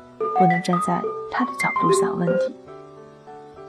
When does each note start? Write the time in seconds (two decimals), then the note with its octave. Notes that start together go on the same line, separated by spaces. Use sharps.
0.21 A4
0.36 F#5
0.50 B6
0.73 D#6
1.04 A4
1.37 C#6
1.60 C7
1.76 C6
1.89 G4
2.27 C5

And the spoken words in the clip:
不能站在。他的角度想问题，